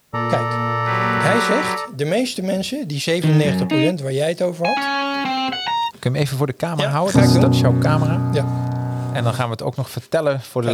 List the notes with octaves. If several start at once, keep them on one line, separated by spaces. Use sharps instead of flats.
A#2 A4 D5 A#5
F#3 G4 B4
D#3
F#2
D#4
G#5
C#4
C4
F#5
A#5
F#2 B2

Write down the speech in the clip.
kijk, hij zegt, de meeste mensen, die 97% waar jij het over had. Kun je hem even voor de camera Ja, houden? ga ik dat, doen. dat is jouw camera. Ja. En dan gaan we het ook nog vertellen voor de Ja.